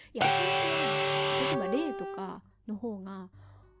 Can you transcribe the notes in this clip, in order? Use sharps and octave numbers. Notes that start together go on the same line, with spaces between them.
D3 E4 G4 C#5 F#5 G5